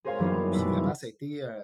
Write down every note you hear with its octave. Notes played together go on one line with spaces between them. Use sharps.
G#4 A#4 C5 C#5 F5 G#5
F#2 E3 G3 A#3 B3 D#4
B2 G3 G#3 E4 B4